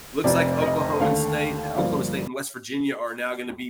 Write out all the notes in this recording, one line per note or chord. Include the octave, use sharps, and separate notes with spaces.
F1 F2 C3 D5
D#5
D#2 D3 A3 F5
G1 G2 F3 A#3 F5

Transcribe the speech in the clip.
It looks like Oklahoma State, Oklahoma State, and West Virginia are now going to be